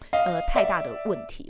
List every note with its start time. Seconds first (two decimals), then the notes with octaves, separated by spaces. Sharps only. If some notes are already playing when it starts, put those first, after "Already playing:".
0.13 D#5 F5
0.56 D5 E5